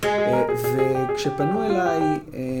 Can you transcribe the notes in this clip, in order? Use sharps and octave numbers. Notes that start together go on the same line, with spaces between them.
G#3 G#4
G#4
A#4
G#4
G#4
G#4
G4
G#4
G4
G4
G4
F4
G4
G4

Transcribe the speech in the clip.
אה, וכשפנו אליי אה,